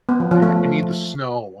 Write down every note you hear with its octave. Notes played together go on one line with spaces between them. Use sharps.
B3
F3
F3
A3